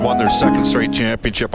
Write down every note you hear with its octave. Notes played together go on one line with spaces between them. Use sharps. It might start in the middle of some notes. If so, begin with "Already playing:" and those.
Already playing: E2 B2 G#3 D#5 E5
F#5
G#5
C#3 G#3 D#4 G#5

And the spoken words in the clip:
won their second straight championship.